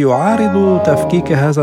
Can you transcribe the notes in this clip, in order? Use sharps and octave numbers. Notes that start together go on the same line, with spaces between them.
C#4
F#2
F#2
G#3
D#2
C#3
D#2